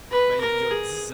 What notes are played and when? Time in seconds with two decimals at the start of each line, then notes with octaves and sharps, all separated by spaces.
0.11 B4
0.41 A#4
0.71 G#4